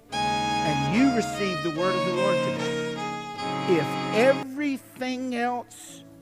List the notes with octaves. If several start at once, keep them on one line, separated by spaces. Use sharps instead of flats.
D#2 C#3 G#3 D#4 G#5
F5
D#5
C#3 F3 A#3 D#4 C#5
C5
A#4
G#4
C#3 F#3 C4 D#4 G#4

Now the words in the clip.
And you receive the word of the Lord today. If everything else